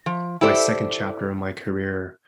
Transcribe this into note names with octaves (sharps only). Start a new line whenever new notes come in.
F3
E4 G4 A4 C5 D5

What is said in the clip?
my second chapter of my career.